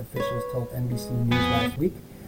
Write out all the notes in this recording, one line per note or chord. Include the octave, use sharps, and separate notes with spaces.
B4 C#5
G#3
F2 B3 G#5